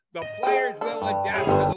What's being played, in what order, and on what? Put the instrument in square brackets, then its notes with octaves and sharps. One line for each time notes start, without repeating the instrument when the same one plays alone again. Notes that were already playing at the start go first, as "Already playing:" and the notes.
[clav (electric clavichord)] D#5
[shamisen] G#4 C5 G5
D4 A4
[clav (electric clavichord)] G2
[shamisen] G3 E4 [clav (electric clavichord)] G#4 C#5 F5
[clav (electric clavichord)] G1 G2 [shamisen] D#3 G#4 C5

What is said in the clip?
the players will adapt to the